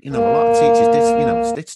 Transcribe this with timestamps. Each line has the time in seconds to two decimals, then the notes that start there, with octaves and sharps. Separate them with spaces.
0.13 A#3